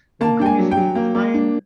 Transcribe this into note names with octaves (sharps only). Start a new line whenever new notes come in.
A#3 A5
D4 G5
G#5
F#3
G5
F#3
A#3
A#3
D4